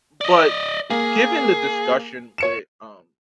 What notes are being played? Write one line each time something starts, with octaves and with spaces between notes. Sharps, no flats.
D5 D#5
A#3 G#4
C#5 C#7 E7